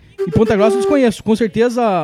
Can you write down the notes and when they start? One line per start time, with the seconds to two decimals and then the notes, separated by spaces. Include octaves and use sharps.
0.18 G4
0.32 A4
0.45 A4
0.58 G4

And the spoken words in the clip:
E Ponta Grossa eu desconheço. Com certeza